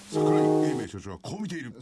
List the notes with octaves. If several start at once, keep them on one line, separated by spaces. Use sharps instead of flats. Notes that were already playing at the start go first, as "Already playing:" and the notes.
D#3 F#4 G#4